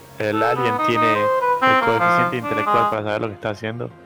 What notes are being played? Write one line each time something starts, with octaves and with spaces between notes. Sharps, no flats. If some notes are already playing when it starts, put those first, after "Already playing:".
A4
B3
D#4
D#4
C5
B4
C4
A#3
F3
D4
G#3